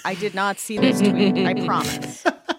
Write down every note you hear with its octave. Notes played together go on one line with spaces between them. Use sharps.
B2 D3 F#3 G3 A3 B3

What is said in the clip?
I did not see this tweet. I promise.